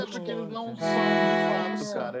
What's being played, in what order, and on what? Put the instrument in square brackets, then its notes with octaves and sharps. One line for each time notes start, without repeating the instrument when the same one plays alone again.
[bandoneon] E3 [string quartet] G#3 E4 F#4